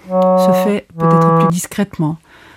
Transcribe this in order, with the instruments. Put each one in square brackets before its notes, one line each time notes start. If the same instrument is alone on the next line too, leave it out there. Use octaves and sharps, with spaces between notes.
[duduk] F#3
E3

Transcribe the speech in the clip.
se fait peut-être plus discrètement